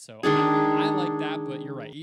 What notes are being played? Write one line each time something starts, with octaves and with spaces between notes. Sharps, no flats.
D#3 G#3 D4 G#4